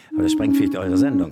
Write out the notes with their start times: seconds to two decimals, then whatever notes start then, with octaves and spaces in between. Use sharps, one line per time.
0.11 D#4
0.39 C#4
0.65 C#4
0.93 C#4